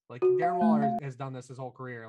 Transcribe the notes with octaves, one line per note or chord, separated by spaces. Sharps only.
F#4
F5
A3
F5